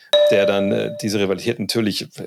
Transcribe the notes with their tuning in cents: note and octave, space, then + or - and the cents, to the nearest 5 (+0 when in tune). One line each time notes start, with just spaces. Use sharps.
D5 +10